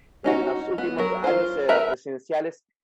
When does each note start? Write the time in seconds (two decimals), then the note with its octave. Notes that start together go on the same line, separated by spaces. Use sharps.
0.24 C#4 D#4 F#4
0.78 B3
0.98 F#3 A#4
1.24 F4 C5
1.69 A#4 B4 E5 A#5 B5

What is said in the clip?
en los últimos años eh, presidenciales,